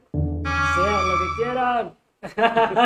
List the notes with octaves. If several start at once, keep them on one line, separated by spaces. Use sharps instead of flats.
E2 D3
C#4 D6
E6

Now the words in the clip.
sean lo que quieran.